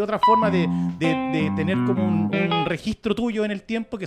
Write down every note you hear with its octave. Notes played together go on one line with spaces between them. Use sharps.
B5
F2
C4
G2
B2
G#2
G3
G#4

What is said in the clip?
Otra forma de, de- de tener como un, un registro tuyo en el tiempo que